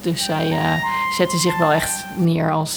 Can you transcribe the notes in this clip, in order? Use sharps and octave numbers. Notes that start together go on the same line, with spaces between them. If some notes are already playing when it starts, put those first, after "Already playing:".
G5
A#5
C6
A5
G5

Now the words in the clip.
Dus zij eh, zetten zich wel echt neer als.